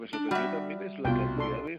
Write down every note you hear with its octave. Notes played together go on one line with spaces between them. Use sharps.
D4
G3 F#4 E5
C2 B2 F4 G5
D4 A4 C6